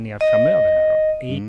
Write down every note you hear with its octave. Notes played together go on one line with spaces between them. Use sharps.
D#5